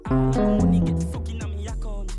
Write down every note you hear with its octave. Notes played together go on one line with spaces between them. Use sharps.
C3
G#3 B3
F2
E3